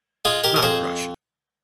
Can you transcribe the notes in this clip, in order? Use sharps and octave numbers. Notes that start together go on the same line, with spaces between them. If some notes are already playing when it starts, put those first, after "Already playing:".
G#3 F4 G#4
G4 A#4
A#4
F2 G#4 C5